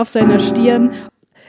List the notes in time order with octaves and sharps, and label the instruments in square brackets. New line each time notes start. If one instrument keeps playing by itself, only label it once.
[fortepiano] D2 A#2 C#3 [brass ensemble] G3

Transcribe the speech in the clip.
auf seiner Stirn.